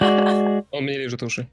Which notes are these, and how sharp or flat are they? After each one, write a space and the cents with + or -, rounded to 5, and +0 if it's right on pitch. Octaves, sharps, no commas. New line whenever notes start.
G#3 +0 F#4 +0 D5 -10